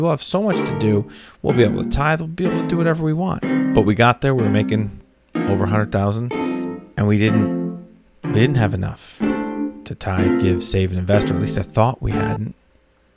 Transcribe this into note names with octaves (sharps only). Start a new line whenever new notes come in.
D3 A3 D#4 G4 A#4
C2 A#2 G3
D#2 D#3 A3 C4
C3 D#3 G3 C4 D#4
C2 C3 G3
G2 F3 A#3 D#4
G2 F3 C4 D#4 A4
F3 A3 C4
D#2 D3 F3
A2 A3 D4 G4 C5
A#2 A3 C4 F4 A#4
G2 D#3 A3 C4 G4
D2 D3 A3